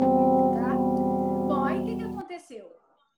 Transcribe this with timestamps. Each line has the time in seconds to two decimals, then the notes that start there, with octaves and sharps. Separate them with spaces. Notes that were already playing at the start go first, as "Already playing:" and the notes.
Already playing: E2 B2 G3 B3 C4
0.58 C4